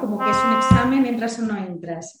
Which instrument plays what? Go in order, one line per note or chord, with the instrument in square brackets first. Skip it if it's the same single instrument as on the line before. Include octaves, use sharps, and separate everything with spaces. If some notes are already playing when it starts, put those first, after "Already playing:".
[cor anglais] C4